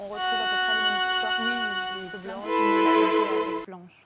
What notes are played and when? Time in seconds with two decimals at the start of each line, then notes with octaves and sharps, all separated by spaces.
0.15 F#4 F#6
2.45 E4 A4 B4 C6